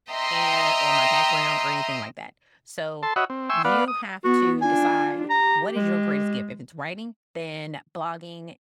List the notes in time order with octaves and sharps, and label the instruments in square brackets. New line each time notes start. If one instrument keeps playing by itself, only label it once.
[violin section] D#5 E5 G5 A#5 C6 D#6
[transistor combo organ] A4 A5 C6
F#4 C#5 D#5 E5 F#5 B5
C4
E5 G5 G#5 C6 C#6 E6
B3 B4 D5 F5 F#5
D#6
[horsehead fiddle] B3 [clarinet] F#4
[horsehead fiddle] D4 F4 [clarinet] G#5
[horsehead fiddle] G4 [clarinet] A#5
[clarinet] G#3